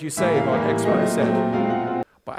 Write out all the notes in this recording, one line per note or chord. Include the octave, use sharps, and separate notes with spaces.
A2 E3 G3 A#3 E5
F5
A2 E3 G3 A#3
A#2 F#3 A3 C4 D#5
A#2 F#3 A3 C4
B2 G#3 C4 F4 F5
F#5
C4 F4